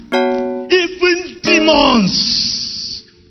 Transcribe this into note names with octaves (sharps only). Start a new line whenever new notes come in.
B3 F#4 C#5 F#5 A5
A3 D#4 G#4 D#5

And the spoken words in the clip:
Even demons